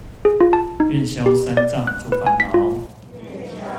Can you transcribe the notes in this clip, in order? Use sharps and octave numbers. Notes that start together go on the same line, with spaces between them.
G#4
F4
A5
D#4
G4
D5
F#6
B4
G#5
B6
F4